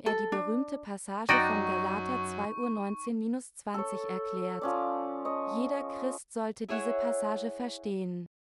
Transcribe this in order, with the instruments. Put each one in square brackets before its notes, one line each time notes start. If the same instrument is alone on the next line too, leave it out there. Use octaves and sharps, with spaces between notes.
[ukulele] A4
D4
[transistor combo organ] F#2 F#3 [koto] D#4 [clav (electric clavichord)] F#4 D5 G5 [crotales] C#6
[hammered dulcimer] A4 C#5
F3 C#4 D5
C#5 D#5
[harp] E4 G#4 C#5 E5 F#5